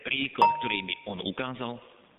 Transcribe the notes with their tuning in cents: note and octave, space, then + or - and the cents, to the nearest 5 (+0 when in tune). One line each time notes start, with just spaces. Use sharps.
A#5 +0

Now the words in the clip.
príklad, ktorý mi on ukázal?